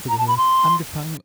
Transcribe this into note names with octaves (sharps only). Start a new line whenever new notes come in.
A#5
A5
B5
C6